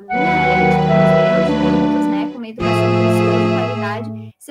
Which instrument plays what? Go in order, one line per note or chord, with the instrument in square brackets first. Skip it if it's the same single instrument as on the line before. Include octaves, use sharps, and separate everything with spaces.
[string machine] D#2 F#3 B4 [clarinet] F#5
[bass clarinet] D#3
[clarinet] E5
[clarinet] A3 [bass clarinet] D4
[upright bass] A2 [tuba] F3 [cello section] A3 G#4 E5